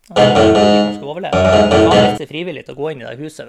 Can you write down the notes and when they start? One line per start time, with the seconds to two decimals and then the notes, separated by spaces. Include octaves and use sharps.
0.16 G#2 B2
0.35 F#2 A2
0.55 G#2
1.33 F#2
1.45 F#2
1.53 G#2
1.71 F#2 A2
1.91 G#2 B2